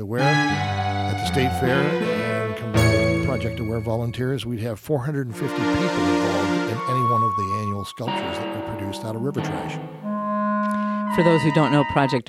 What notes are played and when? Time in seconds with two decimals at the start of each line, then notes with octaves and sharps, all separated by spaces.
0.18 D3 G#5 B6
0.50 G2 F#5
1.23 F2
1.64 F3 B4
2.00 A3
2.74 E2 A2 C#5 C#7
5.27 F3 D4 F4 A#4
6.76 C#6
8.07 G3 E4 F#4 D5 A#5
9.38 D#3 E3 C4 A4
10.01 G#3
11.06 D#4 A#5 B5